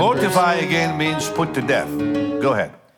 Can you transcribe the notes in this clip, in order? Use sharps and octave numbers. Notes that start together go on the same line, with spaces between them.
F#3
E2
D#4
G#3
D#2
D2
A2
C#4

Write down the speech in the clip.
Mortify again means put to death. Go ahead.